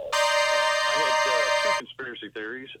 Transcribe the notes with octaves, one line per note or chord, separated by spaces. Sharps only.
D5 D#5 A#5 C6 G6 C7